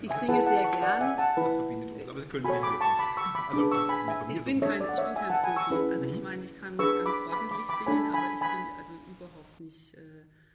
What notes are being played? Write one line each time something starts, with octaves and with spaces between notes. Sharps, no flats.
E5 G#5
E4 G#4 B4 F#5 A5
F#5 A5
A5 C#6
D5 F#5
E5 G#5
F#5 A5
E4 B4
F#4 A4 C#5 G#5 B5
B5 D6
A5 C#6
B5 D6
C#6 E6
B5 D6
D4 G#4 B4 B5 D6
C#6 E6
G#5 B5
E5 G#5
D4 A4 C#5 E5
D5
F#5
C#5 E5
E5 G#5
F#5 A5
G#5 B5
C#6 E6
C#4 E4 G#4 B4
D4 G#4 B4 C#6 E6
B5 D6
B5 D6
B5 D6
B5 D6
D4 A4 C#5 G#5 B5
G#5 B5
G#5 B5